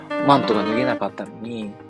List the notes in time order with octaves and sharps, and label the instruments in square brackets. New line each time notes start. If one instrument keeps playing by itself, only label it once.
[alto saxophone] D4
D4
[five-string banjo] F3
G3
[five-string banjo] A3 [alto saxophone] D#4
[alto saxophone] D#4
D4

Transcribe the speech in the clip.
マントが脱げなかったのに、